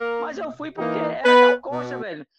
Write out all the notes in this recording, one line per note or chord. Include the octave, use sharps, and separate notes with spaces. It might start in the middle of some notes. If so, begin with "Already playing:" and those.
Already playing: A#3 A#4
E3 A#3 D#4
B3 B4
B2